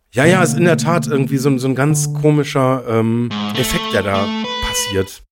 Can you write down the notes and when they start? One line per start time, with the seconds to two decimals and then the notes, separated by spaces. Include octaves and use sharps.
0.24 B2 D3 A3 A#3
1.90 D3
3.31 G#2
3.55 A3
4.14 A3
4.44 B4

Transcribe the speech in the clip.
Ja, ja, ist in der Tat irgendwie so, so ein ganz komischer, ähm, Effekt, der da passiert.